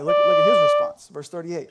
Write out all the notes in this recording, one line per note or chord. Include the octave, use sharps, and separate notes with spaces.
D5